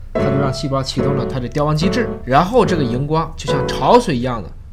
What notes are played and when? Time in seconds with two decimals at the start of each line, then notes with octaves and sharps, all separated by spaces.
0.15 G#2 F#3 A3 E5
0.98 G#2 F#3 A3
1.81 G#2 F#3 A3
2.65 G#2 F#3 A3
3.48 E2 C#3 F#3 A3 B4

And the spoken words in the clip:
它就让细胞启动了它的凋亡机制，然后这个荧光就像潮水一样的